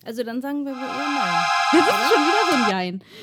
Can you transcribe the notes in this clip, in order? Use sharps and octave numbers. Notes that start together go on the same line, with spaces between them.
F5 G5 G#5 C6 D#6 E6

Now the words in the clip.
Also dann sagen wir wohl eher Nein. Das Oder? ist schon wieder so ein Jein.